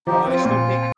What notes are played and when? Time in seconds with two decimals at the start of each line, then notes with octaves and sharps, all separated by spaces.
0.07 F3 D#4 G4
0.26 C4
0.32 F4
0.45 A#2 F4
0.65 C4